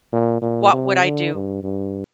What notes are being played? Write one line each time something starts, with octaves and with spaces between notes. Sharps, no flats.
A#2
A#2
C3
D3
G2
G2